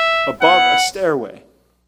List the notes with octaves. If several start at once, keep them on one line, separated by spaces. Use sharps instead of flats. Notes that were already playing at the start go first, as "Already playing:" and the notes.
Already playing: E5
B3 E4 F#5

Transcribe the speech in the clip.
above a stairway.